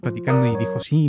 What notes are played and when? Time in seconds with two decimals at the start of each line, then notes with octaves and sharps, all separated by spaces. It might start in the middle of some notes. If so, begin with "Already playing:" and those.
0.03 F3
0.28 A#4 D5 F#5 D#6
0.51 F#2 C#5